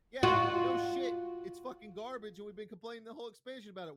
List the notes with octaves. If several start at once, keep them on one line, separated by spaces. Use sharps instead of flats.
F4 F#4